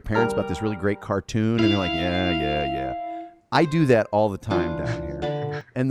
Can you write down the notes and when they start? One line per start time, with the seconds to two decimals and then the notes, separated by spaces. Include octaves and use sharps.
0.15 G3 A#4 A#5 F6
1.59 E4 F5
3.55 C5
4.50 E3 D4 F4
5.22 D3 D5 B5